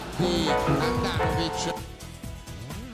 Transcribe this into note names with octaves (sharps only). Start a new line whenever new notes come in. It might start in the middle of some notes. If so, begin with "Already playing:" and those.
G3 C4
A4 B4 C#5 D#5 F#5
D2 A#2 C#3 E3 D#6 E6
B3 A#4 C#6
A4 C5 F#5 A5 A#5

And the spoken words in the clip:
di Andanovic.